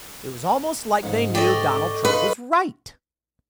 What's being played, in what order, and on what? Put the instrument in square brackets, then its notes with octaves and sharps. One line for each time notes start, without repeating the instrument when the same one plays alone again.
[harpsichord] G#2 C#3
[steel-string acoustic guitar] G4 D5 D#5 [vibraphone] A4 C#6
[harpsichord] D#4 F4 D#5 [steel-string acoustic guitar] B4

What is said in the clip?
It was almost like they knew Donald Trump was right.